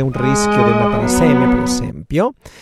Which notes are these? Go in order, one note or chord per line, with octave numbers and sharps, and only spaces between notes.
G#3 D#5
F#3 B3